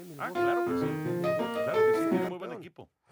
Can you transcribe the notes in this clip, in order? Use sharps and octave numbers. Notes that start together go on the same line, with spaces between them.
F4
F2
D#3
F3
D#5
A#3
D#5
A4
E4
F#3